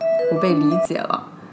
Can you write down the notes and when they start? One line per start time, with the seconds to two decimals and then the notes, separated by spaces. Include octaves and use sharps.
0.01 E5
0.19 B4
0.36 D6
0.49 D4
0.72 E5